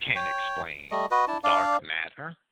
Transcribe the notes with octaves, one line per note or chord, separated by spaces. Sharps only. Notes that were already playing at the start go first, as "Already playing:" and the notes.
C#5 G5
G3 A3 D#5
F#4 B4 D#5
D4 E4 A5
D4 D5 F5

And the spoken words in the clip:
can't explain dark matter,